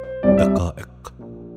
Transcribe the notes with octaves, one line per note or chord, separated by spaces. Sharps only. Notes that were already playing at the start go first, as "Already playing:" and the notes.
Already playing: C5
C2 C3 G3 D5
E5